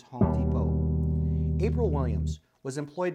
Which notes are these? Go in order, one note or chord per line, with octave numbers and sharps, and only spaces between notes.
D#2 B2 G3